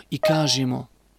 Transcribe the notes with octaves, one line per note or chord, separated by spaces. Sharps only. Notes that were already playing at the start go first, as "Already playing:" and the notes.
D#5 G5 A5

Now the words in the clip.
i kažemo